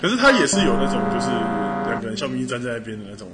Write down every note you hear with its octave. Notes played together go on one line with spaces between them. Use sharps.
D5 D#5 B5
E2 C#3 G3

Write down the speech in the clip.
可是她也是有那种，就是两个人笑眯眯站在那边的那种。